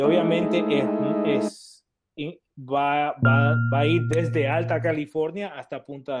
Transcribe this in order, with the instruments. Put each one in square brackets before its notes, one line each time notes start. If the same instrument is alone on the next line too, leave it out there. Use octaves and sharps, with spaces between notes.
[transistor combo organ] G#3 A3 D#4 E4
[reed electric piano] A#2 F6